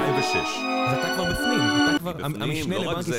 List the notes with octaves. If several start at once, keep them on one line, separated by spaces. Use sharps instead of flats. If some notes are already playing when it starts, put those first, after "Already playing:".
Already playing: A3 D#4 F#4 A4
D#6
A3 C4 F#4 D#6
F#6
D4 F#4 A4 F#6